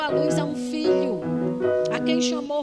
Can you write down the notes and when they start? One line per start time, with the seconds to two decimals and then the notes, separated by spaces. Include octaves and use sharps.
0.09 D#3 F#4 B4 D#5
0.28 E3
0.46 B3
0.84 F#3 F#4 B4 D#5
1.22 E3 B3
1.36 E3
1.41 F#3
1.60 F#4 B4 D#5
1.79 D#3
1.97 B3